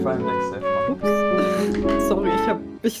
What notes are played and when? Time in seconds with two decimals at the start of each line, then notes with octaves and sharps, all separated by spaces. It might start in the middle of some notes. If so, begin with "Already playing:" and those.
Already playing: F#3 A3 C#4
0.23 B4
0.63 C#5
1.03 G#3 D5
1.30 F#3
1.57 G#3
1.84 C#4 E4 C#5
2.25 A4